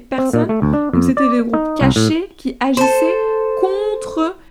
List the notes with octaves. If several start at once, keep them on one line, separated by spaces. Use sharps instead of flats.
C4
A#2
A3
D2
D4
F2
D5
D#4
C2
A2
A4 C5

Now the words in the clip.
personnes, donc c'était des groupes cachés qui agissaient contre